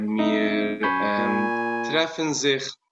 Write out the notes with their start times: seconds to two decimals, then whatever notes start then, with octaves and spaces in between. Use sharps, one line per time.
0.19 D1 D#4 E5
0.83 F#2 G#5 B5 C#6 G6
1.18 A#2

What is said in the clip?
wir ähm, treffen sich